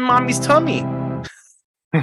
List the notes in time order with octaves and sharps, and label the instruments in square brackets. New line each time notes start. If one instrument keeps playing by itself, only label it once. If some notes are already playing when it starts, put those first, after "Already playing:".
[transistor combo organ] E2 C3 G3 G#3 E4